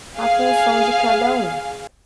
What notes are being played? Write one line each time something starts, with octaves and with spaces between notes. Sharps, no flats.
G#4 F5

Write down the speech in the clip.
a função de cada um,